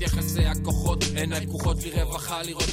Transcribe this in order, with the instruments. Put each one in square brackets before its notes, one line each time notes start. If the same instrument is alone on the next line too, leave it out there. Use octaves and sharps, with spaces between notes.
[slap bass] F#2 D#3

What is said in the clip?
יחסי הכוחות. עיניי פקוחות לרווחה לראות